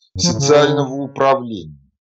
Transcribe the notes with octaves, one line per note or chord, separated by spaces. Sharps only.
F#2
F3
A2
C#3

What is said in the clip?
социального управления.